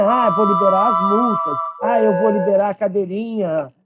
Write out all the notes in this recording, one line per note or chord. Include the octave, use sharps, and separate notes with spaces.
E5 B5 D6 E6
B4 C#5 A5